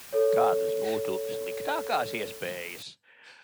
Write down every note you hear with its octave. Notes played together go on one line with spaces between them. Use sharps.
A4 C#5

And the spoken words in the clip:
Kādas būtu sliktākās iespējas?